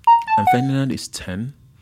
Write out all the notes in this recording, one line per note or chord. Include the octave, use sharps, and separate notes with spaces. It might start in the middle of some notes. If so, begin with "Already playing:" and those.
A#5
A5
F#5